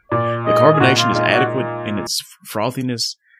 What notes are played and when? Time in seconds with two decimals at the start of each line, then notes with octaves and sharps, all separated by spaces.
0.11 A#2 D5
0.46 G#3 D#4 D#5
0.74 G#4
0.80 A#2 F#4
0.98 F4
1.14 G#3 D#4 F4
1.32 F#4